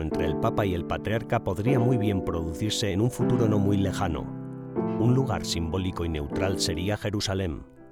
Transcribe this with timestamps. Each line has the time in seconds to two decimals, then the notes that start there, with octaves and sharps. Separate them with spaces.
0.11 D3 A3 E4 G4
1.66 B2 G3 B3 D4 F4
3.20 C3 E3 G3
4.76 A2 F3 A3
6.30 E3 A3 D4 G4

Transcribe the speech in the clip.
entre el Papa y el Patriarca podría muy bien producirse en un futuro no muy lejano, un lugar simbólico y neutral sería Jerusalén.